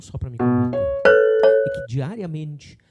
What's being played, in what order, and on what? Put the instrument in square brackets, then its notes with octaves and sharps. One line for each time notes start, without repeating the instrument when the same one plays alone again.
[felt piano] B2
C#5
[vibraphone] A4 [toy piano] B4 C#5 [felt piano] F#6
[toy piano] C#5